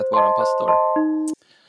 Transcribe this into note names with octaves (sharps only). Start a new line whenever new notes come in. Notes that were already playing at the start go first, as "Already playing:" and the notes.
Already playing: C5
D#5 A5 C6
C5
D#5 A5 C6
D#4